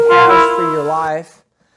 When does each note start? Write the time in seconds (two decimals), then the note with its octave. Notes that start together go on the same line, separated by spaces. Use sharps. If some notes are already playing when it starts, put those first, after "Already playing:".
Already playing: A#4
0.10 F4
0.29 E4